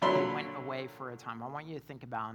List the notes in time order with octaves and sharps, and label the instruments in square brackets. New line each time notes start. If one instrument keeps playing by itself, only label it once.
[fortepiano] A#2 D3 F#3 C#5 B5 C6